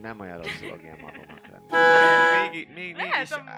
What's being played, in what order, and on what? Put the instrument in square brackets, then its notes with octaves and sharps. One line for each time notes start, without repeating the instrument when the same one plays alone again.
[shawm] E4 [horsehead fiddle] B4 G#5